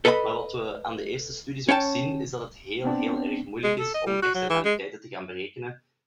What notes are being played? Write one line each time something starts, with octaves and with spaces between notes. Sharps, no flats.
A4 B4 D#5 G#5 B5
C#4 C#5 G5 A5
B3 C4 D4
G#3
A4
D#5
G3
F#4
F#3
E3
G#3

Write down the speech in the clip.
Maar wat we aan de eerste studies ook zien, is dat het heel, heel erg moeilijk is om externaliteiten te gaan berekenen